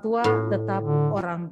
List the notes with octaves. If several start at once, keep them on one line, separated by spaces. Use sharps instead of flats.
A2
D3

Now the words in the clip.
tua tetap orang